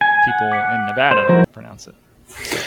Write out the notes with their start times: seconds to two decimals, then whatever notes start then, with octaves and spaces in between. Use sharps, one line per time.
0.01 G#5 G6
0.28 F#5
0.52 D6 B6 C#7
1.11 C5
1.29 F3 E4 F#4 A#4